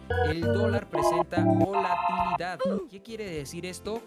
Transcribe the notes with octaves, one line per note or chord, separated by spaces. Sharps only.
F2 A#4 B4 F#5 F#6 G#6
G2 A#3 A#4 D5 F#6
F4 D#5 E5 G#5 B5 C6
A2 F#3 D4 E4 E5 G5
F5 A5 A#5 C6 D#6 E6
G3